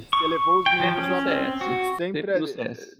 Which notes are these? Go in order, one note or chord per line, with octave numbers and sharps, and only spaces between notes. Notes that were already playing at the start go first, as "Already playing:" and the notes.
C#6
G5
F3
C#4
C4
F#4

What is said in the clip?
Você levou os meninos sempre lá para sempre, sempre no CS.